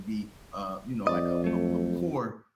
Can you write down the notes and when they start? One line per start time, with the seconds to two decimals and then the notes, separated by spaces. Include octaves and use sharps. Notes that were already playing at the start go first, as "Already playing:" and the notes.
1.07 F2 D5 D#5
1.44 F#3 A3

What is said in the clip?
be, uh, you know, like a, a, a poor,